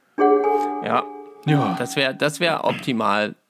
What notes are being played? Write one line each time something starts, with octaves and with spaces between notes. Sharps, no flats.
D4 G4 G#4 C#5 F#5
A4 G#5
C#4